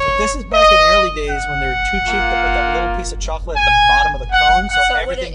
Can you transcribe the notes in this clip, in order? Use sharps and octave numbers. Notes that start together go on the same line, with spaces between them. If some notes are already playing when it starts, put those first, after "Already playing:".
Already playing: C#5
D#5
F#5
A#3 F4
G#5
F#5
F#5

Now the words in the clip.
This is back in the early days when they were too cheap to put that little piece of chocolate at the bottom of the cone, so, So it would, everything